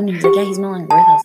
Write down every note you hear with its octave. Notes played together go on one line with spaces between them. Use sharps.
G4
A5